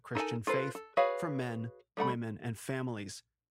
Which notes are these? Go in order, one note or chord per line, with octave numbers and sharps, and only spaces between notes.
D#4 A4 A#4 G#5
F4 A4 B4 C5
A4
F#4 G#4 B4 C#5 F5
G3 A3 F#5 B5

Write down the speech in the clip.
Christian faith for men, women, and families.